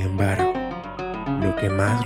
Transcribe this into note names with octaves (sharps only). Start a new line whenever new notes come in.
A3
F#4
C4
F3
G2
F#3
A2
C#3
E4
D#5
D5
B3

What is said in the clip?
embargo, lo que más